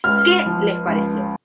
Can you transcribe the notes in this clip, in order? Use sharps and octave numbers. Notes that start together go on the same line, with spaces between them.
C#2 F6
F3
C#2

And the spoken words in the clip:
qué les pareció.